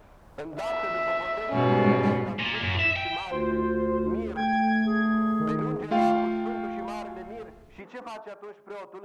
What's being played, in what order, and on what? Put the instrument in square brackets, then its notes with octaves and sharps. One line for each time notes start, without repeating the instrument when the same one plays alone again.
[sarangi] E5
[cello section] G#2 G3 [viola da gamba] B2 [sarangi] C#4
[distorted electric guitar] A#2
F#2
E5
G5
[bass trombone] D2 [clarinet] F4 [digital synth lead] C5
[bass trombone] A3 [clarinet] G5 [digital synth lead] G#6
[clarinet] G#4
[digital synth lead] D#3
[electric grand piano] A3 F4 F5 G5